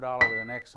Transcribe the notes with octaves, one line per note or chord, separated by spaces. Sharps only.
B6